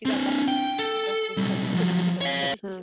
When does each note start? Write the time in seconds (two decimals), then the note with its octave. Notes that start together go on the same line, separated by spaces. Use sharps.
0.05 C4 D4
0.48 G5
0.79 A4
1.37 B1 G3
1.75 F3 F#3
2.21 C#5 F5